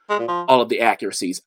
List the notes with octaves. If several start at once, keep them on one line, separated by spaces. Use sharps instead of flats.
G#3
A#2
F3